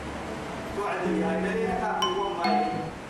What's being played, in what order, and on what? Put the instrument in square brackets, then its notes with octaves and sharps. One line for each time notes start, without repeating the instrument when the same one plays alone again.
[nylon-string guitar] A3
F#3 C#4 G#4
[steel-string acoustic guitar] G4 F#5 G5
[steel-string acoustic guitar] F4 G#5 [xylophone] C6
[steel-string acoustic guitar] G#3 F4 [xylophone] F#5
[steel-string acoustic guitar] D#3 E3 D#4